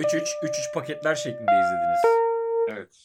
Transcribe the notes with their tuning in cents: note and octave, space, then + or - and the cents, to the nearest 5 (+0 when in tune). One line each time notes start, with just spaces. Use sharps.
D5 +25
F5 -15
A#4 -25